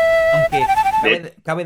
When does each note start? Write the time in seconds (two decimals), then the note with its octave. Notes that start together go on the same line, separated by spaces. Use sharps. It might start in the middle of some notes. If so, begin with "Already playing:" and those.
Already playing: E5
0.52 G5
0.60 A5
0.68 G5
0.76 A5
0.84 G5
0.92 A5